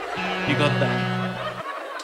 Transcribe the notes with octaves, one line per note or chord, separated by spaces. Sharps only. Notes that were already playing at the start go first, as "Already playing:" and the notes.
F#3
B2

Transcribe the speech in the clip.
You got that?